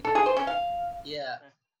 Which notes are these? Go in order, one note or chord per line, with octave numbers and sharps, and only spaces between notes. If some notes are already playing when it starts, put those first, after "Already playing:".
A4
G#4
C5
C#4
F5